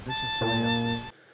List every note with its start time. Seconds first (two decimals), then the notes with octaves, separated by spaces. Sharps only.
0.08 A5
0.41 A#2